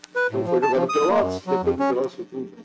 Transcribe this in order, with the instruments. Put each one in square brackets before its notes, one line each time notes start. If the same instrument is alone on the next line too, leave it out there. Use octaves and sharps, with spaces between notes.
[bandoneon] B4
A2
F3
A5
F3
D#6
A#3
F#2
F#3
F2
C#4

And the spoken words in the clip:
Então foi jogar no Pelotas, depois do Pelotas foi pro,